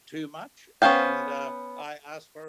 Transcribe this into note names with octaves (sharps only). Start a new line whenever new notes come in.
B3 C#4 C5 F5 G5